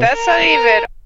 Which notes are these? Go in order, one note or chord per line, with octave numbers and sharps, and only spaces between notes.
A#4
A#4